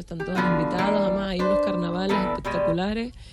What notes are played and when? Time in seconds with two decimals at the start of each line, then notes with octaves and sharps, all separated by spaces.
0.20 G4
0.35 D3 F3 B3 F4 F#4
0.78 E3 G3 A#3
1.39 D4 B4 C5
2.09 A#2 E3 G3 B3 A4
2.44 B2 G3 G#3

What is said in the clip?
Están todos invitados. Además, hay unos carnavales espectaculares.